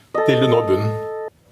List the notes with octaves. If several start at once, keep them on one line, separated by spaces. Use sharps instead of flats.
A4 D#5